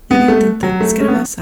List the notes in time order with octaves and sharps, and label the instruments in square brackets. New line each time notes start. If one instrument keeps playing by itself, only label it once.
[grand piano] B3
A3
F#3
A3
C#4
B3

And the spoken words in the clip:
Jag vet Mm. inte. Ska det vara så